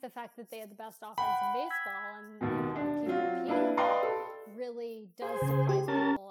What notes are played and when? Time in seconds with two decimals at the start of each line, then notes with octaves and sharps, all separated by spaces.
1.18 F#5 G5 B5
1.70 E6 G#6 B6
2.41 D#2 B2
2.76 D4
3.06 F#3 C4 F4 F#4
3.47 A#3 D4 E4 B4
3.77 B4 D5 D#5 F5 G5 C6
4.03 A4
5.22 G#4 C5
5.42 C#3
5.69 G4
5.88 C#4 A#4 A5